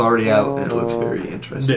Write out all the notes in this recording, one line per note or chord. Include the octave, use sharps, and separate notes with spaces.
C#3
A#2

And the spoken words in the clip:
already out, and it looks very interesting